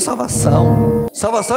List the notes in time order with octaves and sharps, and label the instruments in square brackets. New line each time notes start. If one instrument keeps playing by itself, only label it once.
[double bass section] F#1 D2 A2 D#3 A#3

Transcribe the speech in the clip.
salvação. Salvação